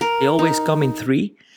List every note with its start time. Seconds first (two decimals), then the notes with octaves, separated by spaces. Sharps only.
0.01 A#4
0.39 D#4